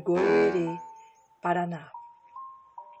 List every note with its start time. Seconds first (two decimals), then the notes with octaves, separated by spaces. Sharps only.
0.16 F2
0.23 E2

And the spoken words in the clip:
Goiôerê, Paraná